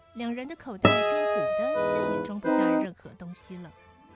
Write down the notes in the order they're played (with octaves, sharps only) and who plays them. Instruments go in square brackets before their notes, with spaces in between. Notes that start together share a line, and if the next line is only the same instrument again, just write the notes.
[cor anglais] G#4 [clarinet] D#5 [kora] E5
[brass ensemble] E2 G#2 [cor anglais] B4
[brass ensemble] C4 D#4 [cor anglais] B4 [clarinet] C5